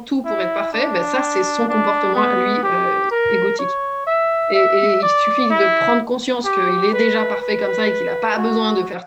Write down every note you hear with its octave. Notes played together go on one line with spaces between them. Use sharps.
E4
D4
D4
B3
G4
A#4
C#5
E5
E5
D5
E4
G4
B4
B4
F#4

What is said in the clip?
tout pour être parfait, ben ça, c'est son comportement lui euh, égotique. Et, il suffit de prendre conscience qu'il est déjà parfait comme ça et qu'il n'a pas besoin de faire